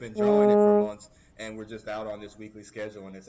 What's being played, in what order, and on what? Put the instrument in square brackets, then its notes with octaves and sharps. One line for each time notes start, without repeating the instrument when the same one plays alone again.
[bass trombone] G#3